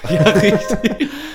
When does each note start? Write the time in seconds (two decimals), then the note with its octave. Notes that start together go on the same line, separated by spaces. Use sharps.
0.06 C5 D#5